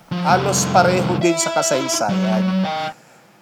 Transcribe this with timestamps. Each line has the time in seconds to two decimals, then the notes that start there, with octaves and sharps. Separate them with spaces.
0.12 F3
0.30 C2 F2
1.22 E4 E5
2.09 F#3
2.64 D#5 G5